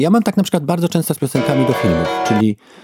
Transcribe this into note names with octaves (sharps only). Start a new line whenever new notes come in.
D#3 G3 A3 E4
F#3 A#3 D4
F#3 E4 A#4
G3 A#3 A5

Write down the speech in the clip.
Ja mam tak na przykład bardzo często z piosenkami do filmów, czyli